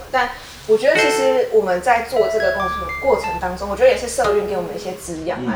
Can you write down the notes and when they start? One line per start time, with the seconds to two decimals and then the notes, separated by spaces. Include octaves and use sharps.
0.95 F#4 A4 C5
2.16 E5
2.40 G#6
2.60 D6
2.89 C7
3.24 A5
4.24 G#3